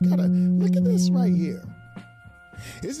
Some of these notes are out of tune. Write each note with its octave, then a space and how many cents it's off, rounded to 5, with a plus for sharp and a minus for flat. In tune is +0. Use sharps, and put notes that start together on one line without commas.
F#3 -45